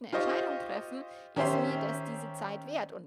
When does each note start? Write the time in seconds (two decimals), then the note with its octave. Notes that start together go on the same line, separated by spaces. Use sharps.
0.13 F4 G4 C5 D#5 C#6
1.36 D#3 C#4 G4 C5 E5 C6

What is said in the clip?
eine Entscheidung treffen, ist mir das diese Zeit wert? Und